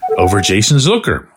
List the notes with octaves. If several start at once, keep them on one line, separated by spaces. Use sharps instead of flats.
F#5
A4
F#5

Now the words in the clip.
over Jason Zucker.